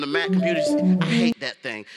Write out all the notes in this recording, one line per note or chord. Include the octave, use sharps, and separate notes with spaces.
G4
F#3
E5
D5
D4
F#3
E3
A#3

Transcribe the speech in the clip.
the Mac computers. I hate that thing.